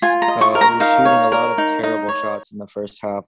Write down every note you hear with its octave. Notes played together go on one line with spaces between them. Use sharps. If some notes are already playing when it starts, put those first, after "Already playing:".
F4 G#5
A#5
D#5
C#6
A#4
A#5
D#4 F5
C#5
A#4
D#4
D#4
C#5